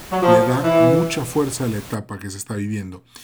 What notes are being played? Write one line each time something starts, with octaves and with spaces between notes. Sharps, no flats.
F#3
F3
E3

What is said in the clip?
le da mucha fuerza a la etapa que se está viviendo.